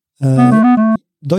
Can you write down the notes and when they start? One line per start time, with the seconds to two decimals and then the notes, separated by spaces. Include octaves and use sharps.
0.38 B3
0.51 A3
0.64 B3
0.77 A3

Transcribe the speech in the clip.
Do